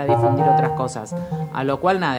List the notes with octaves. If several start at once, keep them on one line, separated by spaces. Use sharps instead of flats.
A#2
A#2
D#3
F3
D#3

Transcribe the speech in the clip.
a difundir otras cosas. A lo cual nada,